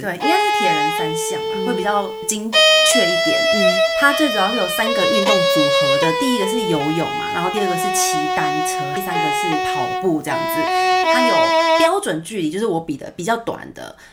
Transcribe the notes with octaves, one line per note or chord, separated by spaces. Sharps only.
G#4
A4
D#5
E5
D#5
C#5
C#5
B4
A4
G#4
F#4
G#4
F#4
E4
F#4
E4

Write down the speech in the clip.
对，应该是铁人三项啊，嗯、会比较精确一点。嗯，它最主要是有三个运动组合的，第一个是游泳嘛，然后第二个是骑单车，第三个是跑步这样子。它有标准距离，就是我比的比较短的。